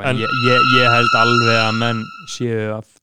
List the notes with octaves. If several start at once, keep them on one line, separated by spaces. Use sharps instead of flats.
E6 F6